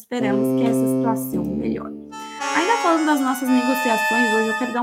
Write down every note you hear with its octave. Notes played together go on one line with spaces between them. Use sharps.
C3
D2
A4
C#4 D4 G#4
F#5
D#5 A5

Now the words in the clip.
esperamos que essa situação melhore. Ainda falando das nossas negociações, hoje eu quero dar